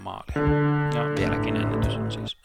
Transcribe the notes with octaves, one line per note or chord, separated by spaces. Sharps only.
D3
A1